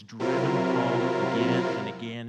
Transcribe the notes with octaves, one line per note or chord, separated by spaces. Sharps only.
C3 F#3 E4 F4 A#4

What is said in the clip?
driven home again and again